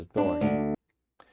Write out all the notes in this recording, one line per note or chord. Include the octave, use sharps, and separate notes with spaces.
D4
D2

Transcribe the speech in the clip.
authority.